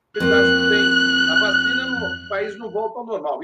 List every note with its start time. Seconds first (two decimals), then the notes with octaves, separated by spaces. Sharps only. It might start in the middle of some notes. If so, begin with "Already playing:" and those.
0.20 F2 A#3 F#6